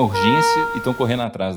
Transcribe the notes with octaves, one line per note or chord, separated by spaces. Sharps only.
A#4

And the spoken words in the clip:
a urgência e estão correndo atrás